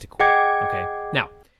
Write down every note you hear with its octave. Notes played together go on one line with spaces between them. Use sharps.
G#4 D#5 F#5 G5 D6 G#6